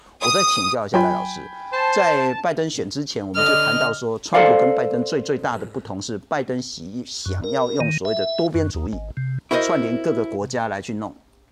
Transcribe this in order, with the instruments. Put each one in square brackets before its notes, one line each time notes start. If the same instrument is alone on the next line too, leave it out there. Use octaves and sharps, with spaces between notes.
[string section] D#6
[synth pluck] F#3 F4 [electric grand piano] G5 G#5 B5
[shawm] C5 [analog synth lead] A5
[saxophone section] D3 D#5 [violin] F6
[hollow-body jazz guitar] A4 A#4 C5 D5 F5
[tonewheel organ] F#2
A#4
D#3
E5
F#2
D#2
G#1
C3
[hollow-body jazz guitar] E4 F#4 A#4 C5 D#5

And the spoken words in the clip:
我再请教一下赖老师，在拜登选之前，我们就谈到说，川普跟拜登最最大的不同是，拜登喜想要用所谓的多边主义串联各个国家来去弄，